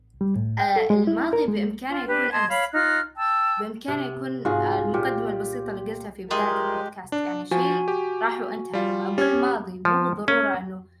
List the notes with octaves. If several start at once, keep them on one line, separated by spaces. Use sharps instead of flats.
G3
A2
G5
A4
G#3
E4
A#4
G#3
F4
D4 G4 B4
D#5 A5 C6 G#6
C#5 F5 B5
D#4 F4 F6 F#6
G5 A5 E6
C3
G#2 F4 F#4 G#4
A#2 G4
G3 G#3 E4 F4 G4 G#4 A#4 D#5
D4
F3 F#4 G#5
G4
G3 F4
C#4 G4 G#6
F3
C#4